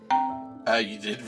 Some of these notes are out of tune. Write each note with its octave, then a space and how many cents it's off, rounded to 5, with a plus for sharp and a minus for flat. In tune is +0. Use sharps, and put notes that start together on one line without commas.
C4 +0 G5 +0 A#5 +0